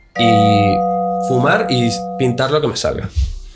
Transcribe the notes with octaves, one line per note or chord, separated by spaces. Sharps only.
F#3 B4 D5 F5 D#6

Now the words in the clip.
y fumar y pintar lo que me salga.